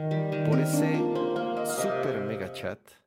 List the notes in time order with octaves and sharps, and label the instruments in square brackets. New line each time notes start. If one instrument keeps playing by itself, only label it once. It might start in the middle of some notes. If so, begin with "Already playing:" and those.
Already playing: [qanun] D#3
G3
D#3
[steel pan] C4 [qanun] A#4
[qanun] A#3 [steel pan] D4
[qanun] A#3 [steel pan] F4
[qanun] A#3 [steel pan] C5
[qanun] A#3 [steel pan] F5
[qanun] A#3 [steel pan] D#5
[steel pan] F5
[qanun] C3 [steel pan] D#5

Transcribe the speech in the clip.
por ese super mega chat.